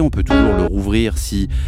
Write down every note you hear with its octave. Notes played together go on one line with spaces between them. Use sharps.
G#3 C#4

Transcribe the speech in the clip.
On peut toujours le rouvrir si